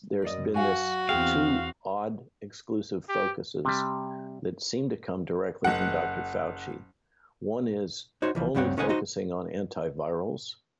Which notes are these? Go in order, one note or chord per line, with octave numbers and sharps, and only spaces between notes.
F#2 A#4 D5 D#5
F#4 F5 G#5
E2 C4 G#4 F5 G5
G4
C3 G3
F#1 F#5
D#4 F#4 C5 C#5
C2 E3 F3
C#2 G2 G3 C4 C#5 F#5
C#2 C#4 C#5 D#5 F#5 G#5
D#4 F#4 C5 D#5